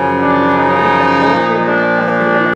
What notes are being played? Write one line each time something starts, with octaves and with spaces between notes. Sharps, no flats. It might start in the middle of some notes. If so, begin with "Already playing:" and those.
Already playing: F#2 C#3 F3
D4
D#4
A#2 F3
D4
D4